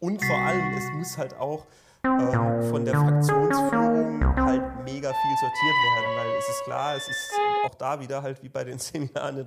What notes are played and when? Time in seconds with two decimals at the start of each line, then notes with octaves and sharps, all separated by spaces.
0.22 C2 F#4 A6 B6 C7
2.04 C4
2.33 A#2
2.93 D3
3.29 G#4
3.50 C#4
3.72 A#3
4.21 C2
4.37 C4
5.11 A5
5.56 B5
5.98 C#5
6.80 A6
7.33 G#4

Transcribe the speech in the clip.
Und vor allem, es muss halt auch ähm, von der Fraktionsführung halt mega viel sortiert werden, ja. weil es ist klar, es ist auch da wieder halt wie bei den Seminaren in